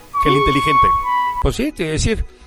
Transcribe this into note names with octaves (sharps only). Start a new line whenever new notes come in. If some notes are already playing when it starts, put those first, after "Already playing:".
C#6
B5